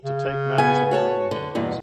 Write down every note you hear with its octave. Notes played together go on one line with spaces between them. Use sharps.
C#3
B3 G#5
F#4 C#5 A5
D3
E2 G2 B2 A#3